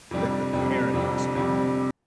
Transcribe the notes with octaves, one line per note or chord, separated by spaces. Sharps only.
F2 C3 G3 D4
F2 C3 G3 D4
F2 C3 G3 D4
F2 C3 G3 D4